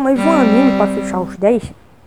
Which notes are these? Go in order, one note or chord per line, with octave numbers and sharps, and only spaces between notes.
G3 C4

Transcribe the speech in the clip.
mais um anime para fechar os 10,